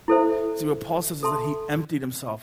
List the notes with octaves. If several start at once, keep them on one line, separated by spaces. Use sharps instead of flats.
E4 A4 C5 E5
A4 E5 A5 C6